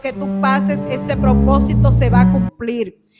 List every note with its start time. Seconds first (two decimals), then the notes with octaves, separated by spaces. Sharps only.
0.11 G3
0.74 D3
1.15 C#2
1.68 A#1
2.09 F#3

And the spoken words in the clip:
que tú pases, ese propósito se va a cumplir.